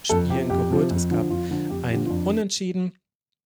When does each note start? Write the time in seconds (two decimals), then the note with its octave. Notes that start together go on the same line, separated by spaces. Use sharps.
0.10 F2 A4
0.30 C3 G4
0.34 F3
0.50 F2 G4
0.71 C3 F3
0.90 F2
1.11 D3 F3
1.30 F2 F4
1.51 D3 F3
1.70 F2 G4
1.90 F3 G4
1.94 D3
2.06 F4
2.10 F2 D4